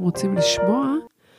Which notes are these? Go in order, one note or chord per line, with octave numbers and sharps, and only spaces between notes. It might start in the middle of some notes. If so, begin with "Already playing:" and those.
Already playing: C2
C3 G4 C5
A#4 D5
F3
A#4 D5
A#3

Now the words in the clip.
רוצים לשמוע,